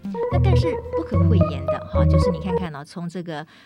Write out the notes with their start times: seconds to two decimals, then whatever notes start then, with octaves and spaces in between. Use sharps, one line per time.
0.14 A#4
0.23 B4
0.31 E2 B2 C#5
0.53 B4
0.63 B4
0.73 A#4
0.93 B4
1.14 F#2 E3 C#5
1.41 D#5
1.68 D#5
1.94 E2 C#5
1.98 D#3
2.14 C#5
2.22 B4
2.49 A#4